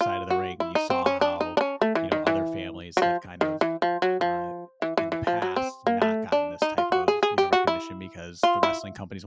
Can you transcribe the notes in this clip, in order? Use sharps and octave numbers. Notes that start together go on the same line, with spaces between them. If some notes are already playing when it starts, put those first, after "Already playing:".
F4
F#4
E4
D#4
C4
C#4
D4
D#4
D4
C#4
A3
E3
D#3
E3
F#3
F3
D#3
E3
F3
F#3
F3
E3
E3
E3
F3
F#3
C4
A#3
A3
D4
D#4
F4
F#4
G#4
G#4
G4
F#4
E4
F4
E4